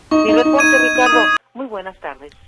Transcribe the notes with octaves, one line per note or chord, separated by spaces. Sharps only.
D#4 C#6
D#4
D#4
D#4 G#6 D#7
D#4
D#4
D#6
D#4